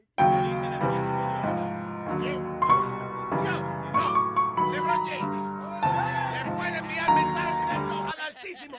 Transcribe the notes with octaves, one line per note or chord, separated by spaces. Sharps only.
D#2 C#3 F#3 G5
E2 C3 E3 G3
G#2 F3
D#2 D3 F#3
C6
C2 B2 G3 C#6
F#2 C#3 E3 G3
A2 F#3 C#6
D6
C#6
C#6
G2 D#3 F#3 B5
A#5
G2 D3 G3
E2 C3 F3 A5
G#2 F3
D#2 D3 F#3 A#5
D2 D3 G3